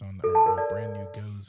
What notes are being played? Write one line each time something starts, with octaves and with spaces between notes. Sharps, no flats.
A4
A5
A#4
D5